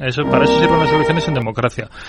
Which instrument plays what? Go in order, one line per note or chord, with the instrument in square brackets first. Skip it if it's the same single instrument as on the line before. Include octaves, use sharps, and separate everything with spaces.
[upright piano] C2 C3 G3 A#3 [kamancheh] A#4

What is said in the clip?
Eso, para eso sirven las elecciones en democracia.